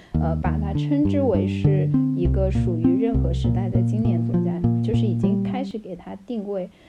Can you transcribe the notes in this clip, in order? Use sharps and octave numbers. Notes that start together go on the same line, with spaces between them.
D#2
D#2
D3
G2
G2
D3
C4
C2
A#2
C4
C2
A#2
A#2
A#2
F3
A#2
A#2
G3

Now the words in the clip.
呃把他称之为是一个属于任何时代的经典作家，就是已经开始给他定位。